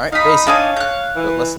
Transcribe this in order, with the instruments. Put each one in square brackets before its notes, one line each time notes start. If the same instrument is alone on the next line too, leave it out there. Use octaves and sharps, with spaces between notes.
[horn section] D#4 [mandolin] F5 B5
[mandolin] D4 D#4 G#5 [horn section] C#5 F5
[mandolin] F#6 G6
[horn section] E3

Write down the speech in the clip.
right? Basic. But let's